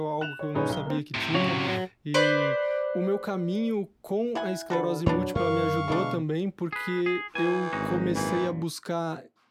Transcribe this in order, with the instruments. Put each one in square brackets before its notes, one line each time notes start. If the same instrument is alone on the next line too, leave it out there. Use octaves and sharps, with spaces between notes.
[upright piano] F#6 E7 F7
C#5
F#2 A#2 D#4 G#4 B4 C#5
B1 G7
A#3 C4
[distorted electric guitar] A2 C3
[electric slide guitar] C#3 F#3 C#5
F#3
[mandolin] B4 C5 D5
[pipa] E4 F#5 G#5
[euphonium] D3 [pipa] F#4 A4 B4
[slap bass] E2 A#2 A#3 [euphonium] F#3 [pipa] D4 B4 C#5
[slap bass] F#2 D3 [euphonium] A#4 [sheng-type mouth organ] F5 C#6
[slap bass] B2 D3 [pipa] E3 D4 [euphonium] G#3
[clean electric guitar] G#4 B4
G#4
[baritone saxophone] E3 [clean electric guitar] G#5
[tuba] G#1 [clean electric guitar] C#4 D#4 F#4
[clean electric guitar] F#2 A#2 [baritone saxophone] E3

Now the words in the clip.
algo que eu não sabia que tinha. E o meu caminho com a esclerose múltipla me ajudou também, porque eu comecei a buscar